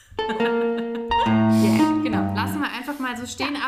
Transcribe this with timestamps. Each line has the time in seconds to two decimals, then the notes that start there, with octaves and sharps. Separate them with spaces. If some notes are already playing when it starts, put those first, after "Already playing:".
0.19 A4
0.40 A#3
1.11 A#5
1.26 A2
1.79 D#4
2.13 G2